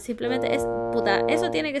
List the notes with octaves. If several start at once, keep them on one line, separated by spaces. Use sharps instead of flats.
A#2 A#4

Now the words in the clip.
simplemente es puta. Eso tiene que